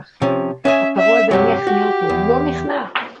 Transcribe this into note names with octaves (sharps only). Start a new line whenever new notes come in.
C3 F3 C#4
C#4 D#5 E5 G#5
E5
G2 C3 F#3 G4
F#4
E2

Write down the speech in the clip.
לך. הפרעה הזה, אני אכניע אותו, הוא לא נכנע,